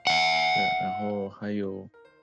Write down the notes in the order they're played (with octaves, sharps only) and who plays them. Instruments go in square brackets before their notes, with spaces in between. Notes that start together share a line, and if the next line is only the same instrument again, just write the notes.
[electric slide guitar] E5 F#5